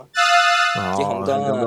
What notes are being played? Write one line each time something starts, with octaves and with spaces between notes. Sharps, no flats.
F5 D#6 E6 F#6 A6